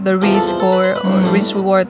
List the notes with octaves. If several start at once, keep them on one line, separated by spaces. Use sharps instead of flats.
E2 C3 F3 G4
A4
C5
A4
B4
C5
B4
A2 G3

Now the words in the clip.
the risk or, or risk reward